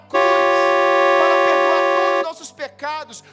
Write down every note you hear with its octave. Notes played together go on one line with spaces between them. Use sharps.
F4 G4 C#5